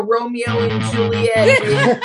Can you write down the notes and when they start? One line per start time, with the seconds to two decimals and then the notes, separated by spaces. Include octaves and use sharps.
0.47 A2
0.58 G#2
0.70 A2
0.80 A2
0.92 A2
0.98 G#2
1.13 G#2
1.36 A2
1.72 C#3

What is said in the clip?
Romeo and Juliet?